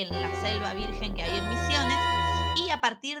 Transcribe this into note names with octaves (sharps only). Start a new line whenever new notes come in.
F2 F#4 G4
D#1
E2 F4 A#6
B5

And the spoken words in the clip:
en la selva virgen que hay en Misiones, y a partir